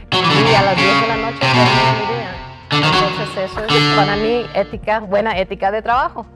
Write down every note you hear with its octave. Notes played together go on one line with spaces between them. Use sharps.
F#3
E3
D3
C#3
C3
C#3
C3
B2
C3
D3
D#3
F#3
D3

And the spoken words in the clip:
Y a las 10 de la noche termino mi día. Entonces eso es para mí ética, buena ética de trabajo.